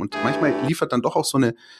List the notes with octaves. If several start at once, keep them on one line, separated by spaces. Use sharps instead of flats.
G2 E3 A3 G#4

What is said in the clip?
Und manchmal liefert dann doch auch so eine,